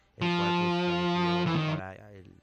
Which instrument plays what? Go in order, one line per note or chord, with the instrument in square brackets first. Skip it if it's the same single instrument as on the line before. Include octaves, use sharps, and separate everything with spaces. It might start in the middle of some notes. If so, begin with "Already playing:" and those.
[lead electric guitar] F3
E3
D#3